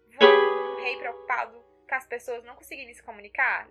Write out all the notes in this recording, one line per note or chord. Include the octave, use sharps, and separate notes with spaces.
G4 G#4 B4 C#5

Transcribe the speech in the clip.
Vamos, um rei preocupado com as pessoas não conseguirem se comunicar?